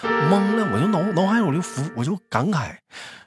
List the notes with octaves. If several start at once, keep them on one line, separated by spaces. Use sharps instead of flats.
A#3 G4 A4 A#4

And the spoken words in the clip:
懵了，我就脑脑海我就浮，我就感慨，